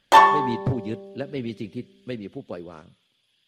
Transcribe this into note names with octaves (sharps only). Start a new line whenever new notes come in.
G3 A5 C6 C#6